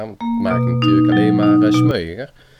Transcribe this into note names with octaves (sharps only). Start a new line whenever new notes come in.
A#3
B2
D#4
F#3
D#4
B2